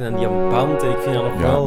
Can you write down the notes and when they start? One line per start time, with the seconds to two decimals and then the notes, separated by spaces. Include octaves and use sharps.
0.10 F#3 C#4 F#4 A#4 C#5